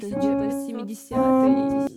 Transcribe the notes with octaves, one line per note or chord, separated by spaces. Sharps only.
C#4
C4
C#4